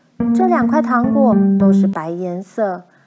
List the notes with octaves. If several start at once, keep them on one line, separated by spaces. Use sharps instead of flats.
A#3
A#3
A3
G3
G3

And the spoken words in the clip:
这两块糖果都是白颜色、